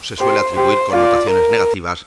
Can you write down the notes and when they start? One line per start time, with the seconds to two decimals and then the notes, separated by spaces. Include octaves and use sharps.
0.19 G4 C5
0.56 G4 C5
0.93 F4 D5
1.31 A#4